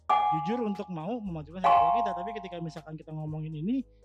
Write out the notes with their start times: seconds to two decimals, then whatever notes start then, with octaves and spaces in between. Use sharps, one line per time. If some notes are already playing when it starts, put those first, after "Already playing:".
0.09 F#5 G#5 D6
1.64 F5 G5 G#5 A#5 C6 C#6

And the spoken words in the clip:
jujur untuk mau memajukan sepak bola kita. Tapi ketika misalkan kita ngomongin ini